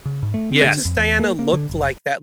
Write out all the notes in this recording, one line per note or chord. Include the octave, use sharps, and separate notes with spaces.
C#3
G#2
A3
C4
D3
F2
E2
A#3
A#3
D3
F1